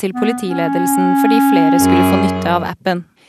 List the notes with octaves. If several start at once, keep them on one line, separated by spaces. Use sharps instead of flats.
B3
C#4
F#2 G#4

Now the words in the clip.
til politiledelsen fordi flere skulle få nytte av appen.